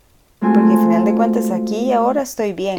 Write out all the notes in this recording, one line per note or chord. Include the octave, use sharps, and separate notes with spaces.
G#3 A3 C4 F4 F#4 G#5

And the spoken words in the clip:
Porque al final de cuentas aquí y ahora estoy bien.